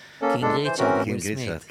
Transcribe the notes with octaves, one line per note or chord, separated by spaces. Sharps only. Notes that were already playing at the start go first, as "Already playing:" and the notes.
A#3 C#4 A4
G#3 D4 A4
E3 C5
E3 C4 C#4 F#4 A#4